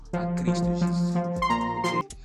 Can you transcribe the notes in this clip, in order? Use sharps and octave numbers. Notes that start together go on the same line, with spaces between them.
F3
F3
F3
F3
C6
A#2 A#5
F3 C6